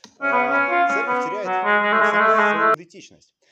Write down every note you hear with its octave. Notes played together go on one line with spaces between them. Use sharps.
C#4
B3
C#4
F4
C#4
B3
F#3
G#3
G#3
A3
G#3
G#3
A3
A3
G#3
A3